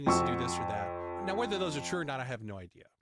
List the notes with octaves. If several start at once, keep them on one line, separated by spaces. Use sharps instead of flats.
F2 F#4 C#6 E6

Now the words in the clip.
needs to do this or that. Now, whether those are true or not, I have no idea.